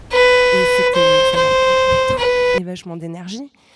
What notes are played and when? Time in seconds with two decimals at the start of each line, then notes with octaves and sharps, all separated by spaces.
0.12 B4
0.95 C5
1.36 C5
2.19 B4